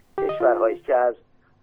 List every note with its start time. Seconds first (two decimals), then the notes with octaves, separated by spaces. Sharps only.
0.18 G4
0.29 D#5
0.40 F4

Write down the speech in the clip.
کشورهایی که از